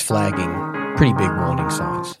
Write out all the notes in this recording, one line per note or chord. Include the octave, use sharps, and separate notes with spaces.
D#3
G#3 C#4 G#4
D#3
G#3 C#4 G#4
C3
D#3 G#3
C3
D#3 G#3
F3